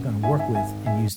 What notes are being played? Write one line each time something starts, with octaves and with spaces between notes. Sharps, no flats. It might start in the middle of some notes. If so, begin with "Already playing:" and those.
Already playing: F#2 F#3
G#1 E5 G#5
E5 G#5
G#1 E5 G#5
G#3 E5 G#5